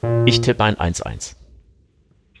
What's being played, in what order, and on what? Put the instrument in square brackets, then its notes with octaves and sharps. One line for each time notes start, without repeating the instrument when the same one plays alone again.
[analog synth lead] A#2